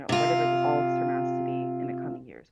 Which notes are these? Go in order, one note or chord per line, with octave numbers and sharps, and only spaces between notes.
C3 F4